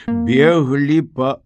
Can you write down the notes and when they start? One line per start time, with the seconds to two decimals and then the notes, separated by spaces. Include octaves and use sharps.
0.08 A#3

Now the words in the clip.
беглі па